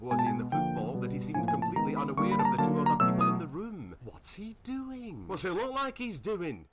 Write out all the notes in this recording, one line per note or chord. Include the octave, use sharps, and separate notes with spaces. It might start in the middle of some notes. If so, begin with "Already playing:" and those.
B2 G#3 B3 G#5
A5
G#5
D3 F3 A#3 G5
B2 G3 B3
A2 F3 A#3 G#5
G#5
A5
D#3 G#3 B3 A#5
B5
D3 G3 A#3 C#6
B5
A5
A#5
D3 F#3 A#3 A5
A#5
B2 F#3 A3 E6
D#6